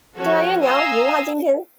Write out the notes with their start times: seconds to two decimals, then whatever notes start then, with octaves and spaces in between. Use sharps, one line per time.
0.16 F3 C#4 F#4 A4 C#5
0.62 F5 G#5 A#5 C6 D#6 E6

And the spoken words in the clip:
对啊，因为你要，比如说他今天